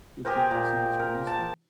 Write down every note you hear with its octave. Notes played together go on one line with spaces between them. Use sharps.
G4 G#4 A#4 C5
A#2
A#4
A5